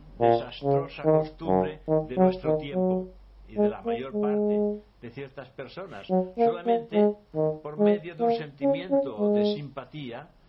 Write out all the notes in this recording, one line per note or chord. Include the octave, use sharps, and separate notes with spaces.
A#2
C#3
D#3
F#2
D#3
F#3
D#3
F#3
G#3
A#3
G#3
F#3
A#3
A#3
G#3
D#3
G#3
A#3
C#4
C#4
G#3